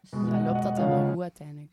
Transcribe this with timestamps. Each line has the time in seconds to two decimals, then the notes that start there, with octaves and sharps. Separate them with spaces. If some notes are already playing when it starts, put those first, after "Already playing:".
0.13 B2 G#3
0.34 D#5 F#5
0.55 D#5 F#5
0.77 C#3 F3 G#3 C#5 F5